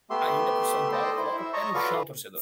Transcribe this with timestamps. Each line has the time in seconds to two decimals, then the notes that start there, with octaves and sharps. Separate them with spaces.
0.10 A3 B3 G4 E5 C6
0.92 A4 C5 D5 D#5 G5 A5
1.18 E4 C5
1.38 E5
1.53 C#5 D#5 A5 A#5 C#6
1.75 F4 F#4 A4 B4 D5 F5